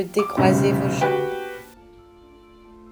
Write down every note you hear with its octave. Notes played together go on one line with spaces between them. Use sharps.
D6
F1 B1 C#3 G3
F#4 G4 B4 G5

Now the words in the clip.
décroiser vos jambes,